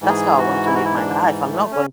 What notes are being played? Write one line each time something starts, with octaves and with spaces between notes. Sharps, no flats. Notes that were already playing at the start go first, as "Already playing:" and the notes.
Already playing: G#2 E3
G#4
F#4
E4
F#4
E4
D4
A3
C#4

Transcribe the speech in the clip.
that's how I want to live my life. I'm not going